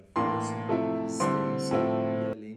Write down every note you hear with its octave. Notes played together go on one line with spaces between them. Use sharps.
A2 E3 A#3 D4 C6
C3 F3 A3 E4
D3 G3 C4 E4 C6
A2 F3 A3 C4 E4